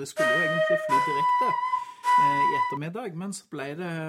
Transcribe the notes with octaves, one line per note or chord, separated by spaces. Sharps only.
D#5
B5
B5